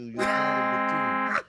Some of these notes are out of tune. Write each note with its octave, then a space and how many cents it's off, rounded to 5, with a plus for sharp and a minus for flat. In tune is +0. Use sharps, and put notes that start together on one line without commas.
G#3 -5 C4 +10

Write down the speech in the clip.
You're part of the team.